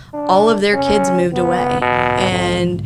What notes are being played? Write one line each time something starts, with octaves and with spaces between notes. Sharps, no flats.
D4
C#4
B3
B2
F2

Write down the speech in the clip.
all of their kids moved away, and